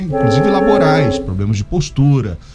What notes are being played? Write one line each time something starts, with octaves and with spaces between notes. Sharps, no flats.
C4 C#4 G#4 A4 C#5 G5